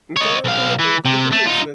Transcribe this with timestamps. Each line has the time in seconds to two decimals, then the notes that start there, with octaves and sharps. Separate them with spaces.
0.17 C#5 D#5
0.44 B1 F5
0.79 E3
1.05 C3
1.33 A3
1.47 D#4 F4